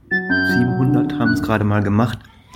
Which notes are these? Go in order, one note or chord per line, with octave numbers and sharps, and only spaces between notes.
F#3 A6
F#2 G6
F#3
F#3
D3
D3
F#2 F#6